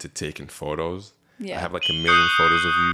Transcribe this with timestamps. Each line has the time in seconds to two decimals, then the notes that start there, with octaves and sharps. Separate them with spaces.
1.82 D#7 F#7 G7
2.07 C#6 D#6 F#6 G6 C7 C#7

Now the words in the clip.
to taking photos. Yeah. I have like a million photos of you.